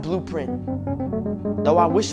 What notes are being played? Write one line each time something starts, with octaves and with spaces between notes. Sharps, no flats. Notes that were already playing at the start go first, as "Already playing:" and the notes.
Already playing: G#3
F2
F#3
G1 B3
G1 C4
F1 C#4
C4
F#3
A3
G2 G#3
G2 G#3
G#3
G2 A3
A3
C#4
C4